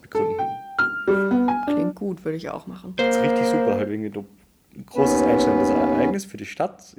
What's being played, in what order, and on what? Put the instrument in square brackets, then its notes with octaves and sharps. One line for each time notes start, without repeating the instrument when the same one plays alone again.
[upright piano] A4
G5
F6
G3
B3
G#5
D4
[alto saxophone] A#3 [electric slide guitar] C5
[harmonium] D#2 B3 C#4 B4